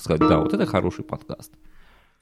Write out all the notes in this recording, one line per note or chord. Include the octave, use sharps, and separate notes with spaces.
D#4 F4 A4 A#4 D6 E6